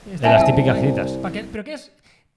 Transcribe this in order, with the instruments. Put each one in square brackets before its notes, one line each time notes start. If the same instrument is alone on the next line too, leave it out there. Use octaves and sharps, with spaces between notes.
[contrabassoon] C2 [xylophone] E5 G#5 A5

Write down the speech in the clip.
Esto En las típicas guay. citas. Pa' que- pero ¿qué es?